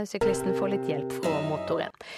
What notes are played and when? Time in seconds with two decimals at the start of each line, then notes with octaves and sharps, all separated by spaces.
0.21 C3 A#4
1.23 F#2 D#4 E5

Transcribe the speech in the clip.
syklisten får litt hjelp fra motoren.